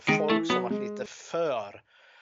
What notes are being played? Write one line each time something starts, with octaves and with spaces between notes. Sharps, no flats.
D#3 G#3
E3 A3
F#3 B3
G#3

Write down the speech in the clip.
Folk som varit lite för